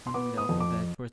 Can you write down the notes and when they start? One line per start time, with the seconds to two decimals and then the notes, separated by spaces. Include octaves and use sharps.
0.07 C6
0.14 B3 D6
0.38 D#6
0.49 F2
0.60 D6